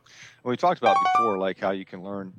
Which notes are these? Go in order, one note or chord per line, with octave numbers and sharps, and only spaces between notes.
G5
C#6
F#5
D6